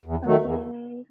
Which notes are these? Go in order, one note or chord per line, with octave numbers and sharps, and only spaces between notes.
E2
D#3 F#3 A3
E2